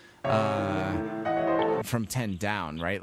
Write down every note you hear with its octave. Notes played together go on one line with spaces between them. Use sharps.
C3 C#5 E5
C3
D#3
D#3
A2
A2
E3 D#5 F#5
C#5 E5
E3
C5 D#5
A2 A4 C#5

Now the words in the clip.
uh from ten down, right?